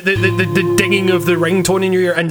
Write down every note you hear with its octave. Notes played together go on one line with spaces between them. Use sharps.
A2 F3 F4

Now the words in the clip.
the, the, the dinging of the ringtone in your ear and